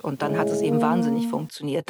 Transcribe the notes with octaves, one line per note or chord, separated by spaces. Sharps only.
A2 C#3 G#3
A#3